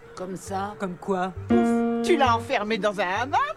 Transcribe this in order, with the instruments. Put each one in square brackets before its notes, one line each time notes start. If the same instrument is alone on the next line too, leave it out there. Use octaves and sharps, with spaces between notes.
[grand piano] A#3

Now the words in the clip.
Comme ça. Comme quoi Pouf Tu l'as enfermée dans un hammam